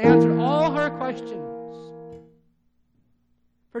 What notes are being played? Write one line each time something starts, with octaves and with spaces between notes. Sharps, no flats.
E3 A#3